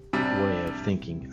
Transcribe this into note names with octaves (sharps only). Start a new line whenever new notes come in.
C3 G3 D4